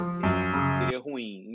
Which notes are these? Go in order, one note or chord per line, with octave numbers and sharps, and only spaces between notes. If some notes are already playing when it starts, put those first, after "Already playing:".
Already playing: F3
F#2
C#3